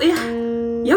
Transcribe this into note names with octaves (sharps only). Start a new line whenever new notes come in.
A#3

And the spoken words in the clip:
ya? Ya